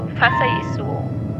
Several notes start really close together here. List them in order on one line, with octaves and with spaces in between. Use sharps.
A6 C6 A#5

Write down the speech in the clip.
faça isso, ou,